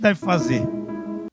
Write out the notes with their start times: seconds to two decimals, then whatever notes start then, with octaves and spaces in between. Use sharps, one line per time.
0.22 A#2 E4
0.31 D#4
0.39 A#2 E4
0.56 G#3
0.72 G#3
0.88 G#3 E4
1.06 G#3